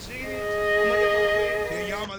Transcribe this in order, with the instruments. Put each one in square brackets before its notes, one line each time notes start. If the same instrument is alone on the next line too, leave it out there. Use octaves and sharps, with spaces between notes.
[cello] G#4 D#5